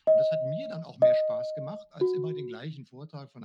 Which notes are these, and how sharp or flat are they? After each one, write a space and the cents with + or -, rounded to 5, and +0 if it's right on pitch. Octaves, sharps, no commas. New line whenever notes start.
D#5 +20
D#5 -5
F#4 -10